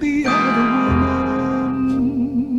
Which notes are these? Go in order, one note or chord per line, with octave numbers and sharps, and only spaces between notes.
B2 E3 G#3 A#3 D#6 G6 D7